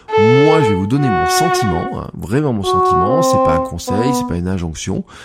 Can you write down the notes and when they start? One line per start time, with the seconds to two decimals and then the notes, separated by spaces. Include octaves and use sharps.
0.11 A4
1.00 F#4
2.64 F#4
3.06 C4
3.88 B3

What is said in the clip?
Moi je vais vous donner mon sentiment, hein, vraiment mon sentiment. C'est pas un conseil, c'est pas une injonction.